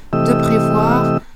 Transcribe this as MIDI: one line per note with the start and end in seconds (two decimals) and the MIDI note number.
0.13 1.18 48
0.13 1.18 52
0.13 1.18 57
0.13 1.18 67
0.13 1.18 75
0.13 1.18 88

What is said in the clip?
de prévoir